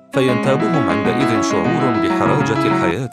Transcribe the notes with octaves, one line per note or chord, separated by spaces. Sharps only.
C#4
G#3
B2
E4
C#4
G#3
B2
E4
C#4
G#3
B2
E4
E4
F#3
C#3
C#3
E4
F#3